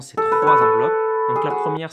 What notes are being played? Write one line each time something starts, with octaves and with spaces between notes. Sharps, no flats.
A4
B4
B4 C#5
A4
G#4
F#4